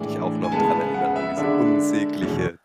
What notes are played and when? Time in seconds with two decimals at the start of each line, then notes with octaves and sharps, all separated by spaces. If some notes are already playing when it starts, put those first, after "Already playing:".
Already playing: A2 E3 G#3 D4 D5
0.44 G#5
0.52 C#3 G#3 B3 A5
0.94 F#5
1.16 E5
1.37 D3 G#3 D4 E5
2.22 E2 B2 G#3 C#4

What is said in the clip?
dich auch noch dran erinnern, an diese unsägliche